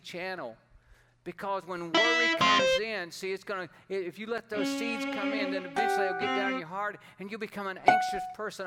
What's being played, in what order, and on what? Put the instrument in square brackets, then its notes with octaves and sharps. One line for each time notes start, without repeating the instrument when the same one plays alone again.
[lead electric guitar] E4 E5
C4 F5
C5
[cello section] C#4
[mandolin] G4 F#5
[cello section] C4
[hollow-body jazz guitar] F#5